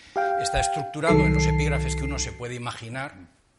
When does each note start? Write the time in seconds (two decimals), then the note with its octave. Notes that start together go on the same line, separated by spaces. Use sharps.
0.16 G4 F5 G5
1.07 C2 D#3 F#3 A4 C7